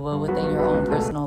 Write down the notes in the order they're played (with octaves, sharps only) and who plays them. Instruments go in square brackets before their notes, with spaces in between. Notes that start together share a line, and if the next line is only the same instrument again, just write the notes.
[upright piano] G2
F#3 B3 F#4 B4
G2
F#3 B3 F#4 B4
C#2
B2 A3 D4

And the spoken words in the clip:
but within your own personal